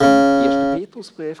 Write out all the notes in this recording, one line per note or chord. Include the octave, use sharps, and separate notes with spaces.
C#3